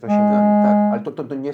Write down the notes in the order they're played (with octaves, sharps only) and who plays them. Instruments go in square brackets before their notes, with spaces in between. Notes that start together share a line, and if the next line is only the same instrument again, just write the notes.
[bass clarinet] G#3